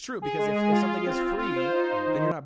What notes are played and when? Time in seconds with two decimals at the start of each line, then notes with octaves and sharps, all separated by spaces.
0.22 G#4
0.39 G#3
0.55 G#4
0.72 F4
0.88 F4
1.06 C4
1.22 F4
1.39 F4
1.56 C5
1.72 D#4
1.90 D#4
2.06 D#3